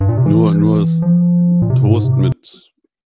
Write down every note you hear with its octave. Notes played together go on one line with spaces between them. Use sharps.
G2
A#2
C3
E3
F3
A#2
C3
G#2
C3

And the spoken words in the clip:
Nur, nur das Toast mit